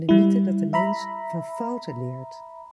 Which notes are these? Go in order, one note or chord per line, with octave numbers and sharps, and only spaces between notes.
G3 E4
E5 A#5 B5